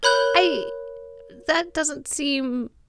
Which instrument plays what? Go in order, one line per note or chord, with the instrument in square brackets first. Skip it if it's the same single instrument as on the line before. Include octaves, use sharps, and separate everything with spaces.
[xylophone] A#4 C#5 B5 F#6 G6